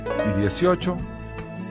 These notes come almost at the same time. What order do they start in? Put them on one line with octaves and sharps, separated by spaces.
B4 C#5 D4 D#5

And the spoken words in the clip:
y 18,